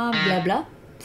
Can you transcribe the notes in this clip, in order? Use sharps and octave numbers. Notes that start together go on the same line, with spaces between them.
D#3